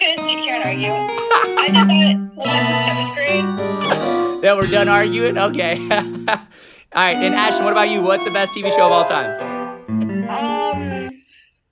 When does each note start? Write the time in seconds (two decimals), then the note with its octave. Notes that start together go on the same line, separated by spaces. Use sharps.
0.18 D#4
0.64 C3
0.83 G#4
1.09 A#4
1.44 F#4
1.68 G3
2.45 B2 A#3 B3 E5 A5 B5
3.27 G3 F#4 F#5
3.57 G3 G#3 D4
3.84 D#3 C#4 G#4
4.00 B3 C#4 F4 D5 F#5
4.62 A#2 F3
7.11 B3 D4 F#5
7.42 E4 F4 G4 F#5
8.18 C#6
8.62 G#3 D5 F#5 A5
8.86 E4 G#4 C5 F5
9.07 G4 E5 F#5
9.39 F3 B3 G4
9.88 A2
10.09 G3
10.22 A#3
10.49 G#4
10.73 F#2
10.91 G4